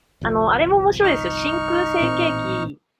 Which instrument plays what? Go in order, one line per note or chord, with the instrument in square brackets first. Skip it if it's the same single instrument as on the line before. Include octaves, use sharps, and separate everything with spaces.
[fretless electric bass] G1 C2 F3
[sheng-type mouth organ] D#4 C#6 F6
[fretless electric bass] A1 A#2 C4